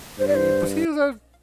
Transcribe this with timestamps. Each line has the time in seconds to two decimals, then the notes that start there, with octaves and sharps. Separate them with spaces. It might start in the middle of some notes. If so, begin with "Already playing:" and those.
0.19 G2 C5
0.28 D5
0.35 C5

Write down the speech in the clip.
Y pues sí, o sea,